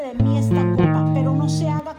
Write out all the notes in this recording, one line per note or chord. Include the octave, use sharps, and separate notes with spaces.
A2
F3
F3
D#3